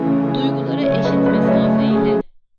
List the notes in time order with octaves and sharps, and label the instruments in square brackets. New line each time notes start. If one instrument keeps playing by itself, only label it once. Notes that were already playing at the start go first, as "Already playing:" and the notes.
Already playing: [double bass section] C#3 E3 A3 C#4
[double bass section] C#3 F#3 A3 C#4 [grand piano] C#5 E5
[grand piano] B4 D#5
B4 D#5
D#5
C#5 E5
G#4